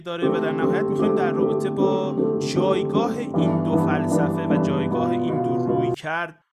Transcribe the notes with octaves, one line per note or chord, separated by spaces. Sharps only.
D3 A3 C4 G4
D3 A3 C4 G4
D3 A3 C4 G4
D3 A3 C4 G4
D3 A3 C4 G4
D3 A3 C4 G4
D3 A3 C4 G4
D3 A3 C4 G4
G2 E3 B3 D4
G2 E3 B3 D4
G2 E3 B3 D4
G2 E3 B3 D4
B2 B3 F4
B2 B3 F4
B2 B3 F4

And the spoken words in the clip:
داره و در نهایت می‌خوایم در رابطه با جایگاه این دو فلسفه و جایگاه این دو روی کرد